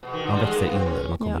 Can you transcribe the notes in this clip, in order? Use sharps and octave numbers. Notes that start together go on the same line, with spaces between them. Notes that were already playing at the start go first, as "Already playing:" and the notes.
B2
D#3
D3
G3
G#3
A#3
B3
C4
C#4